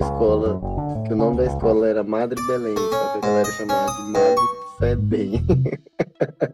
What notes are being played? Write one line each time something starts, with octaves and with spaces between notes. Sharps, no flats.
C#2
D#2
F#2
F#1
D3
A2
C#3
D2
C#2
C2
D5
A3
C#4
G#2
D#5
C#4
D#6
G2
C#6
G1
G#2
B3
E1
C3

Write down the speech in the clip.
escola, que o nome da escola era Madre Belém, só que a galera chamava de Madre Febem.